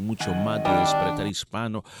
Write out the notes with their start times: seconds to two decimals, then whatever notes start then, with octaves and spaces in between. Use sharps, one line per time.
0.20 G#1 D#3 D#5 F#5 G#5
0.65 G3 D4